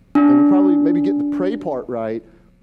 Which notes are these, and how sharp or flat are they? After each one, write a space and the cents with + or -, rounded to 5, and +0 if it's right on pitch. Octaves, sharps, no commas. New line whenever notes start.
D4 -20